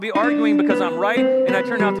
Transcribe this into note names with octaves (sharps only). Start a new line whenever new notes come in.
D#4
D4
B3
C4
B3
G3